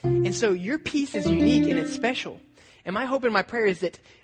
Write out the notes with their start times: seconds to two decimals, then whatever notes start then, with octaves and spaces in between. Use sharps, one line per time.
0.03 C2 C3 F3 F4
1.14 D4
1.25 E2 E3 G3 E4
1.40 D4
1.54 D4
1.71 C4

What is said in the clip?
And so your piece is unique and it's special. And my hope and my prayer is that